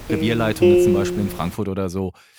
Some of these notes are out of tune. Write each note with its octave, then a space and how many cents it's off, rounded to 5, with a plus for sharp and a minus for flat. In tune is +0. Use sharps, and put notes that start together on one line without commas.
D#3 +25
F3 +30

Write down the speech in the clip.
Revierleitung jetzt zum Beispiel in Frankfurt oder so.